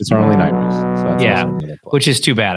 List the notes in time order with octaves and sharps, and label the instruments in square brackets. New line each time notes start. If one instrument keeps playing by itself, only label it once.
[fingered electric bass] G3
[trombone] D3 [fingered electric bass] F#3
[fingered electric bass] E3
F#3
G3
[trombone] B2 [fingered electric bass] F#3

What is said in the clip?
it's our only night race. So that's Yeah, also another which is too bad.